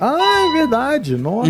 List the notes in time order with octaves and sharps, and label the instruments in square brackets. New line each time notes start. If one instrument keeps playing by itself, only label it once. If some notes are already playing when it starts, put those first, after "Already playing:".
[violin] B5